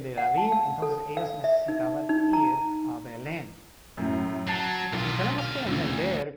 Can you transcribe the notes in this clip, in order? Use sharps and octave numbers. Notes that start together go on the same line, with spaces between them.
F#5
A5
F5
A4
F5
E5
D#4
D#4
A#5
F#2 A2
F#3 A5 A6 C7
B1 A#2 F4
D3 F5
D2 G2 A#2 D3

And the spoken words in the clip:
de David, entonces ellos necesitaban ir a Belén. Y tenemos que entender